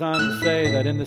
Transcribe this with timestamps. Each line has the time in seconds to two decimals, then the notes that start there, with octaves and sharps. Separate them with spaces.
0.14 E6
0.19 A2 F#6
0.42 A2 B6
0.64 A2 B6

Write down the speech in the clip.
on to say that in the